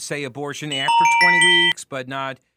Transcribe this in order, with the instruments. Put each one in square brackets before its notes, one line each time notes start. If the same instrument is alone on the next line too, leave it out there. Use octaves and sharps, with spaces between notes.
[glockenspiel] F#7
A#5
D7
B6
G7